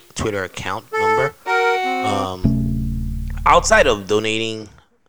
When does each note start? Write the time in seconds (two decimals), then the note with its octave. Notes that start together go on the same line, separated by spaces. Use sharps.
0.93 A4
1.46 F#4 A#4
1.85 C4
2.44 D1 C3 A3 C#4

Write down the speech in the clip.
Twitter account number. Um, outside of donating,